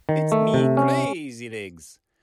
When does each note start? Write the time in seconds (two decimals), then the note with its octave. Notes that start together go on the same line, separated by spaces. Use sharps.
0.09 D#3
0.32 A3
0.54 C3
0.77 C#4